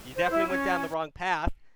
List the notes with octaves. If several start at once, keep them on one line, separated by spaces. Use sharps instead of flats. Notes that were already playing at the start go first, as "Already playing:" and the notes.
C5
E4
C#4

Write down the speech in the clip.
You definitely went down the wrong path.